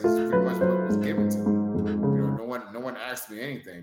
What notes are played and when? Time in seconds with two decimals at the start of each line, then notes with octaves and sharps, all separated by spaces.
0.04 A3 F4
0.32 F#3 B4
0.61 F#3 C5
0.90 G#2
1.18 G#2
1.46 G#2
1.75 F2
2.03 C#3